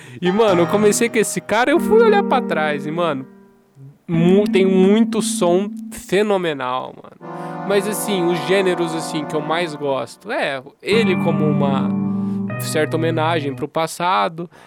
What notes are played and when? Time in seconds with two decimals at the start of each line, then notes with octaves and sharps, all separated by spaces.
0.25 G#4 G5 A5
0.48 B2 E3 D#5
1.74 G3 A#3
4.14 A3 B3
7.22 E3 F#3 B3 D4 F4
10.92 A2 D3 G3 D5
12.50 B2 D#5